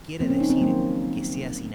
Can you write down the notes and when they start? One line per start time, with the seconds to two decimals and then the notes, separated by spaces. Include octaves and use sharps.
0.20 C#3 F3 A#3 C4
0.30 C#4
0.40 D#4
0.50 C4
0.61 D#3 F#3 A#3